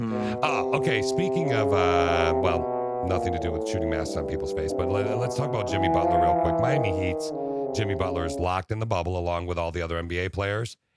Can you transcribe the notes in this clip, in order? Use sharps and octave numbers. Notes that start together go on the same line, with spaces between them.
B2
C3
C#3
C3
B2
A#2
A2
G2
C3
B2
B2
E3
F3
E3
D#3
C#3
C3
C#3